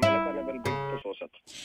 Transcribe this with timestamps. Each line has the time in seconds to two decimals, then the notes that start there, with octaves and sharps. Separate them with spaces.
0.02 E4
0.66 C#3